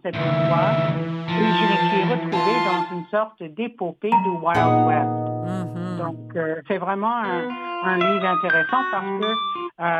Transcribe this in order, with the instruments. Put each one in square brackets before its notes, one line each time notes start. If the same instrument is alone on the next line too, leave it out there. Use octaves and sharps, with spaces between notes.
[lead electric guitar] C#2 D#3 [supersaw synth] E3 [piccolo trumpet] E5
[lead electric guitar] F3 [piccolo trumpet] A5
[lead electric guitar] F4 [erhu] A5 [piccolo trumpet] C6
[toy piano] A#5
[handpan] A#2 D#4 D#5 [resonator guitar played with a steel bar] B3 G#4 F#5
[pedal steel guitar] B3
F4
E5
D#6
G6
F#4
G3
D6
F4